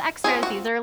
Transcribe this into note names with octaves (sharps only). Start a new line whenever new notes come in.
F3 G#3 C4 G#4
F#4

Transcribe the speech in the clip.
extras, these are